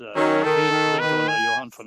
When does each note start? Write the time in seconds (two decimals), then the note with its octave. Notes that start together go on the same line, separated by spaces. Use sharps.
0.15 D#3 F#3 C#4
0.43 D#3 A4
0.72 D#3
1.00 D#3 B4
1.28 G#5